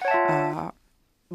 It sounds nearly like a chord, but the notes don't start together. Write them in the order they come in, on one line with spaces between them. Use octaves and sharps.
F#5 C#5 A5 E5 F4